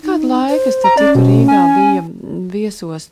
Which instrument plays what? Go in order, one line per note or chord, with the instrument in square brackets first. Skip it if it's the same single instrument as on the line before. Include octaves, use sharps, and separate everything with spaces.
[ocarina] D#4
C5
[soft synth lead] A#5
[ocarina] C#4 [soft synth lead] D5
[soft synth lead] B2
G#5